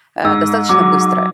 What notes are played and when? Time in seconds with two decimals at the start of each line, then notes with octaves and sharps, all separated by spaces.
0.24 G#2 E6
0.69 F#3 D6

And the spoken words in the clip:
достаточно быстро.